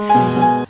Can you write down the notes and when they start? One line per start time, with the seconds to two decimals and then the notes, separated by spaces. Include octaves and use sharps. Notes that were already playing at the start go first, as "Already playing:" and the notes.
Already playing: G#3
0.09 G#5
0.14 B2
0.36 B2
0.41 G#5